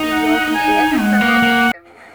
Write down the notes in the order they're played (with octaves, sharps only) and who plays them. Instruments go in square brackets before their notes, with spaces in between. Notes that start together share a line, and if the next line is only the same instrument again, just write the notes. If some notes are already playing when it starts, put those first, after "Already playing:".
Already playing: [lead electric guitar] D#4
[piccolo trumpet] F#5
G#5
[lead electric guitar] G#3 [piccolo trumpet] F#5
[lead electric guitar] A#3
A#3